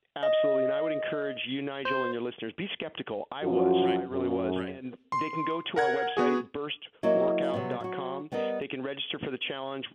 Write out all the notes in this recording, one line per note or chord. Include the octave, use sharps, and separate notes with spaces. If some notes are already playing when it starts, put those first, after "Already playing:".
D#5
C5
F#2 F3 F#4
F#2
C6
A#4 F#5 G#6
B3 F#4 G#4
F#3 A#3 E4 F#4 D#5 E5
C3 F#3 G3 B3
F#3 F#4
G3 B3 A#4 D#5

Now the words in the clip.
Absolutely, and I would encourage you, Nigel, and your listeners, be skeptical. I was, Right. I really was, Right. and they can go to our website, burstworkout.com. They can register for the challenge.